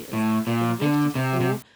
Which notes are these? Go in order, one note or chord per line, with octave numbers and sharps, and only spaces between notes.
A2
A#2
D3
C3
C3